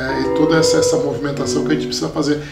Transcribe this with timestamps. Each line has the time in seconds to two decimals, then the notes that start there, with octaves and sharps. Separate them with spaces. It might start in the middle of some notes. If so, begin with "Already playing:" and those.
0.09 C#4 E4 G4 A#5
0.25 B4
0.40 A#4
0.56 B4
0.72 A#4
1.35 B3 D4 F#4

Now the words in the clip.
é, toda essa, essa movimentação que a gente precisa fazer.